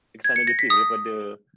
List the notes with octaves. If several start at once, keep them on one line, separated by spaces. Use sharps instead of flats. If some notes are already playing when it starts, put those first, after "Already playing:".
G#6
C#7
A#6
B6
D#6